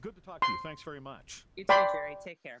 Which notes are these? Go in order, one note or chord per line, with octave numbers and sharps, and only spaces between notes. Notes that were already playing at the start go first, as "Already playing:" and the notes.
C6
D5 G5 B5 C6